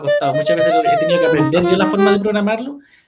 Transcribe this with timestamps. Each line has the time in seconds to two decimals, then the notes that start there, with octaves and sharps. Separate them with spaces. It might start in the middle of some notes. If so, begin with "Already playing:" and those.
0.07 D5
0.22 F5
0.33 D#5
0.46 D#5
0.58 D#5
0.71 F5
0.84 F5
0.97 D#5
1.10 C5
1.24 B4
1.36 D#4
1.62 F4
1.79 D#4
1.97 G4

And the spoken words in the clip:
costado. Muchas veces he tenido que aprender yo la forma de programarlo,